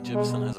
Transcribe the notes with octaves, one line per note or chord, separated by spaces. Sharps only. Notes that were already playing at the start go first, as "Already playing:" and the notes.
Already playing: B2 G3 B3
G#3